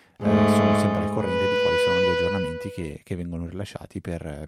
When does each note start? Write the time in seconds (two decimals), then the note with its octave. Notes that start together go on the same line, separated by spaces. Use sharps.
0.22 G#2 A3
1.23 B4